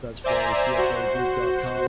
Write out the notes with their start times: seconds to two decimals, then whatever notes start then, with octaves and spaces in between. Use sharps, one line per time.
0.24 C5 D5 E5 G#5 A#5
0.78 F#4 C5